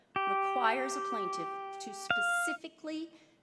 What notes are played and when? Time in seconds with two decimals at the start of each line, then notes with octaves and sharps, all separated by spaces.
0.16 G4
2.11 F5